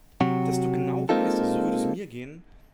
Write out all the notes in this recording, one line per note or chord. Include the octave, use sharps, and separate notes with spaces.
C3 F#3 F#4
G#3 A#3 C4 D#4 F4 A4